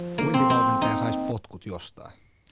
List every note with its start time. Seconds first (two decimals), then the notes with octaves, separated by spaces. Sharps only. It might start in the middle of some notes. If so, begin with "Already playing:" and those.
Already playing: F3
0.18 A#3
0.34 C4
0.50 C4
0.82 D#4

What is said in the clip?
uintivalmentaja saisi potkut jostain.